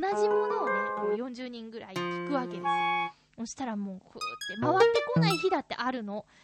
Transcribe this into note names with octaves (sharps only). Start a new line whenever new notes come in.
G#3
B4
D6
C5
G#3
F3
G#5 C#6
D#6
G#6
B2
A#4
D5
E3
E6